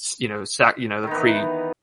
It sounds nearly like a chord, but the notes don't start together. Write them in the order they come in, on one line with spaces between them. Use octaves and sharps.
D#3 D#4 B3 E3